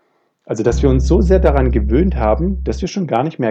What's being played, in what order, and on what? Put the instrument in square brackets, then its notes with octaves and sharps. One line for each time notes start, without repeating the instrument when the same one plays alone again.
[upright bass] C2 E3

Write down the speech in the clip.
also, dass wir uns so sehr daran gewöhnt haben, dass wir schon gar nicht mehr